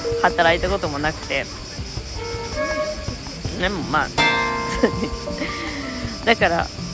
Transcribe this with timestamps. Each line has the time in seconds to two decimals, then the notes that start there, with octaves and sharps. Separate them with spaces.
0.05 A#4
2.16 A4 A#4
2.54 C#5 D#5
4.18 A#3 A#4 C5 E5 A5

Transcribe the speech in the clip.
働いたこともなくて。でもまあだから